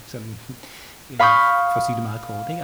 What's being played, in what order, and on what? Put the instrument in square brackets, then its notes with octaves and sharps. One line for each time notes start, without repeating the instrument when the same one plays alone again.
[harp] F5 B5 C#6 D#6 G6